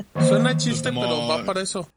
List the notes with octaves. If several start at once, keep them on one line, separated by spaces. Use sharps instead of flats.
D#3 E3 F#3 A#3 C5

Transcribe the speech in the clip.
Suena pues chiste, pero va para eso.